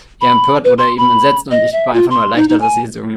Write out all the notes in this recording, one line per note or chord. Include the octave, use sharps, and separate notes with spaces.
B5
B4
C6
B5
D#5
E5
F4
C6
D#4
D#4
G#5